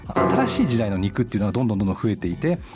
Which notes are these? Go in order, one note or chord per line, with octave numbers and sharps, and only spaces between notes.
F#2 C3 E3 F3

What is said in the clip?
新しい時代の肉っていうのはどんどんどんどん増えていて、